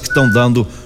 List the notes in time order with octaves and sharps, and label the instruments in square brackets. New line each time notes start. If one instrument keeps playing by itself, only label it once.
[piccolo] F#6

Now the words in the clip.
que estão dando